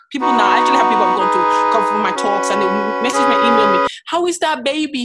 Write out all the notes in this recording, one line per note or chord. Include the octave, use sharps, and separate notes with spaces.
B3 D#4 F#4
D#4 G#4 B4
C#4 F#4 B4
C#4 G#4 B4